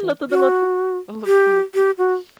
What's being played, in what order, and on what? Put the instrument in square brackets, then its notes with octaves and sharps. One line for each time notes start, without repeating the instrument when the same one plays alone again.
[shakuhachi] F#4
G4
G4
F#4